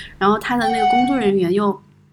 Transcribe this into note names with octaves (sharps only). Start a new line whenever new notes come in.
G5
F#5